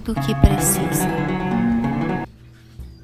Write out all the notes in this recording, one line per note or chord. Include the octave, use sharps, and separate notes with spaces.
C#3
D3
E3
G3
F#3
E3
D3
F#3
E3
D3
F#3
F#3
A#2
C#3
D3
E3
F#3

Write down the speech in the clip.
do que precisa.